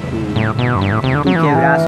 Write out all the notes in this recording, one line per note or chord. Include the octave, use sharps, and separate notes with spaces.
A2
B2
F#2
G2
A2
C3
D3
F#3
E3
D3
E3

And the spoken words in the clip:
tu, tu quebrar as